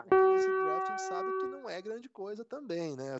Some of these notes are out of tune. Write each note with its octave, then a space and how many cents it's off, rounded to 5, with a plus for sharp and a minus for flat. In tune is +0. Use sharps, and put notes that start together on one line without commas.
F#4 +45